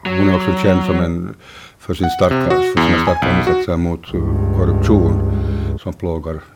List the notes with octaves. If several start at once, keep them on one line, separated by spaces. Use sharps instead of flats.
F#3
F#5
C3
F#4
E2
G#5
B1
F#4
C#2 G2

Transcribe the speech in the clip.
Hon är också känd som en, för, sin starka, för sina starka insatser mot korruption som plågar,